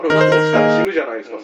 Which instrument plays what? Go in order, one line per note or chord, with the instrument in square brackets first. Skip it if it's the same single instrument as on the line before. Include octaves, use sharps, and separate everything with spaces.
[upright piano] D#3 [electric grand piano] A#4
[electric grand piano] C5
A#4
[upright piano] A#3 D#4 G#4